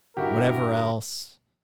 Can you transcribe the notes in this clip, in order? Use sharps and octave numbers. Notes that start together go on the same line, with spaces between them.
G2 D3 E4 F#4 G4 A#4 F#5